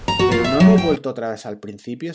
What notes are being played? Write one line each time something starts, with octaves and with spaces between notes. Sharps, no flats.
A#5
F#4
F4
E5
F#3
G5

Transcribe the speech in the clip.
Pero no hemos vuelto otra vez al principio.